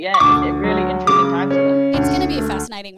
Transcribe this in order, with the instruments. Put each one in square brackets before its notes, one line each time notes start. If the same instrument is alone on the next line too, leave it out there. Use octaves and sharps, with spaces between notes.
[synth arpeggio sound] C#6
[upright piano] D2 [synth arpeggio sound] D6
[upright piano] F#3
[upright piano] C#3 [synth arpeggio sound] D6
[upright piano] C#4
D2
A3